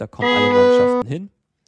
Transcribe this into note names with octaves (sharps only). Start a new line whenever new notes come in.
B3 G#4
B4